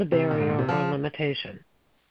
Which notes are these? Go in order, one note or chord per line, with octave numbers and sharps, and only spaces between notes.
C3
A#2
G#2
A#2
C3
F3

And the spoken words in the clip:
a barrier or limitation.